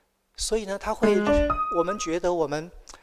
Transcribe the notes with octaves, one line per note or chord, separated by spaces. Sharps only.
G#3
D4
D#6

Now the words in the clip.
所以呢，它会，我们觉得我们